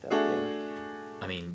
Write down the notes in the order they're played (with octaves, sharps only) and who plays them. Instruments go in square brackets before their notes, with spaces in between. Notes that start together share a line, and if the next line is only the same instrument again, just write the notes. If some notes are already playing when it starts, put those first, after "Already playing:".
[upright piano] A3 D4 F#4 G#4